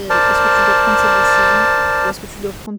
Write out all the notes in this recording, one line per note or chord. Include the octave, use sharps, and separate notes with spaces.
A#4 C5 D5 A5